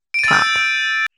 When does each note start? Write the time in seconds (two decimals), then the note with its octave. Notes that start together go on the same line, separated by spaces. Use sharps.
0.14 D7
0.19 D#7
0.23 A6
0.28 E6
0.33 G6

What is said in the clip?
top.